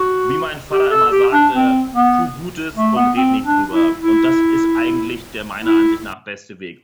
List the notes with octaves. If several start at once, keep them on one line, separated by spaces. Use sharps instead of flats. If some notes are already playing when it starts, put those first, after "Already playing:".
Already playing: F#4
G4
A4
G4
D4
C4
B3
A3
B3
C4
D4
E4
E4
E4